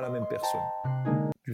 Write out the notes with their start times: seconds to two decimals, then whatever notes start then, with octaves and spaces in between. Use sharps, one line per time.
0.02 D#5 C6
0.22 C6
0.42 C5 G5 A5 A#5
0.84 C3 F#6 C7
1.05 D3 G#3 A#3 D#4 G#4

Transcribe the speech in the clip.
la même personne. Tu